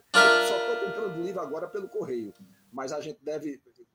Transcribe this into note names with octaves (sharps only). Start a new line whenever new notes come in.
D4 F4 A#4 E5